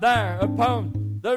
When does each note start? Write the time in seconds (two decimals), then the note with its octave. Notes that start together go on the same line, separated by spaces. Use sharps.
0.15 G#2
0.42 G#2 C4 D4
0.68 G#2
0.94 G#2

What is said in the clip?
there upon the